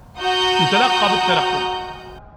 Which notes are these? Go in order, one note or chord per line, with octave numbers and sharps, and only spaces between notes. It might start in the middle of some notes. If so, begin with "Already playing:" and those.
F#4 F#5 A#5 D#6 G6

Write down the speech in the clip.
يتلقى بالتلقي.